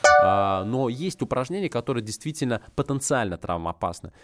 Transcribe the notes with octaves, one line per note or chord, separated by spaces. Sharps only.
D5 F#5